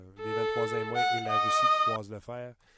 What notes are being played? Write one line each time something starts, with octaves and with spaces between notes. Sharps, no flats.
A4
F#5
D#5